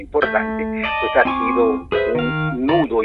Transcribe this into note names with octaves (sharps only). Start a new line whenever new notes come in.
A3 E5 G6
D5 D#5 A5
C4 F4 G#5 C#6 D6
G#4 B4 C5 E5
D#3 F5
D#3 D5 A#5